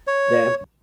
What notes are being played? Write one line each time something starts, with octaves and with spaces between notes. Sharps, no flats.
C#5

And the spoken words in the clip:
that